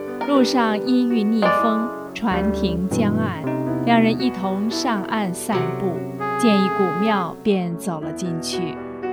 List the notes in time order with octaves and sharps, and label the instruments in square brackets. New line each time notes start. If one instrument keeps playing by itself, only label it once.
[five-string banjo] A#4
G#3 D5
[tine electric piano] D2 D3 G3
G2 B2 E3
C3 D#4
[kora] C3 F#3
[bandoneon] G#4